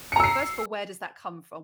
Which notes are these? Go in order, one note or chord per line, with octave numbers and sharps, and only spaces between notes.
A#5 E6 C7 C#7